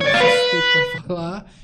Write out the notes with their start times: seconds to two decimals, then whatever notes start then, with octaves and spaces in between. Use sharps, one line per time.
0.01 C#5
0.07 D5
0.14 F4
0.20 B4